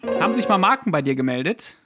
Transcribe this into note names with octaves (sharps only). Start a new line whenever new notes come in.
A#3 C#4 F#4 C5 C#5